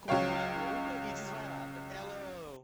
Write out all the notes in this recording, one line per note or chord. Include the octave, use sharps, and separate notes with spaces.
C#2 F#3 C#5 F5 G5